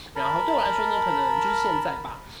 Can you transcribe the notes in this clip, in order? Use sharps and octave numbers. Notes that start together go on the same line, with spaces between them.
A#4 A5 B5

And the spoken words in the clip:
然后对我来说呢，可能就是现在吧。